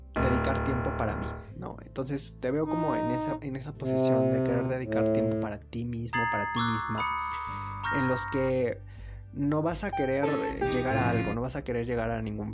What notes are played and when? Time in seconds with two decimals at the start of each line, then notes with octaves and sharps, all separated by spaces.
0.16 D1
2.62 D#4
3.77 C3
4.81 A2
6.13 A#5 D#6 G#6 A6 C7 F#7
6.56 C#6 D6 E6 F#6
6.98 B5 D#6 C#7
7.84 A#5 C#6 F6 G6 A#6
9.93 G5
10.23 C#4 A4
10.61 E2 D#4 G4
10.91 F2 A2 C#3 F4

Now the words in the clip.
dedicar tiempo para mí, ¿no? Entonces te veo como en esa, en esa posición de querer dedicar tiempo para ti mismo, para ti misma, en los que no vas a querer eh, llegar a algo, no vas a querer llegar a ningún